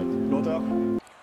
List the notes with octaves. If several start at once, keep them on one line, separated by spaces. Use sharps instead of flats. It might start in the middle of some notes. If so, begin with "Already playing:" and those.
Already playing: F3 C4 G4
A2
C4
A2
F4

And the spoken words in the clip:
Ja, Lothar?